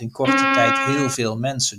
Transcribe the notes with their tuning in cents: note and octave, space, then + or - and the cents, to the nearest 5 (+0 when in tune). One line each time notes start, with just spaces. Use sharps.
C#4 -40